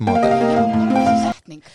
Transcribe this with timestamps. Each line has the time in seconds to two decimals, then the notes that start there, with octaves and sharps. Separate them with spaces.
0.07 A#3 G5
0.15 F5
0.23 C3 D#5
0.31 F5
0.41 A#3
0.56 A2 F5
0.73 A2
0.90 C4
0.96 G5
1.06 A2 F5